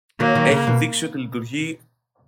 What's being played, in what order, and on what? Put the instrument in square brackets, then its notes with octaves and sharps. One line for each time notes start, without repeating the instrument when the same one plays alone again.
[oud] D#3 F#3 [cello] A#3
[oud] D#3 F#3
C#3
B2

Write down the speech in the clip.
έχει δείξει ότι λειτουργεί